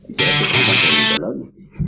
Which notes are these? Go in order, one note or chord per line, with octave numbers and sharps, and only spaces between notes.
D3
B2
A2
B2
C3
A3